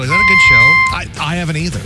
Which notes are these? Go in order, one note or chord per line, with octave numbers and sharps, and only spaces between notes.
C6